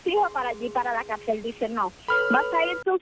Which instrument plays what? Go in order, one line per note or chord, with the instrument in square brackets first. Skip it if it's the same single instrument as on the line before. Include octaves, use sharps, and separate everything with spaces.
[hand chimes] G#4 C6
[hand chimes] A4 B4 C#5 [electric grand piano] B5 F6